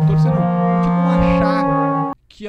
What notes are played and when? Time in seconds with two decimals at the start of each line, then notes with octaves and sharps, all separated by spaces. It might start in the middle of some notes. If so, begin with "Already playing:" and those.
Already playing: D#3
0.26 F3 A#3
0.95 C#4
1.66 D#3
1.93 D#3